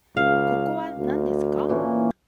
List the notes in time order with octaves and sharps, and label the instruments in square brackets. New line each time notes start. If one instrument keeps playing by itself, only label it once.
[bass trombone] C#2 [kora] F5
[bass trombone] D2
[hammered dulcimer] A#2 E3 C#4